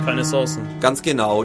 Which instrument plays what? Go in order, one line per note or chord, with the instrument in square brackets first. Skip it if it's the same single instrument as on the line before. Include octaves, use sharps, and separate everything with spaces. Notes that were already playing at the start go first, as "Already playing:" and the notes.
Already playing: [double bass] D#3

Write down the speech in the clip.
Keine Sourcen. Ganz genau.